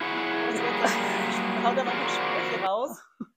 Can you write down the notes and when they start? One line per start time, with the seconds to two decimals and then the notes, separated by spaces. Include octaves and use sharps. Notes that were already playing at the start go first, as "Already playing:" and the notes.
0.01 E4 G#4 C#5 F#5
0.58 F#3 G3 A#3 G4 G#4
1.87 F4 F#4 G#4 A#4 C5 D5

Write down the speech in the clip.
Ich wollte gerade sagen, haut da manchmal Sprüche raus.